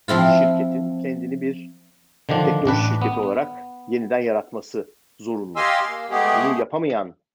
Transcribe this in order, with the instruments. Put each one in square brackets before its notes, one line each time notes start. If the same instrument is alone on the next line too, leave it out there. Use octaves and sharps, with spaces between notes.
[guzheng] F3 C4 E4 F4
[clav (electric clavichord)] D3 D#3 F3 D4
A1 D4 B4
B3
[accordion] G4 D#5 F5 G#5 C6 E6
A#3
G#3 A3 B3 G4 G#4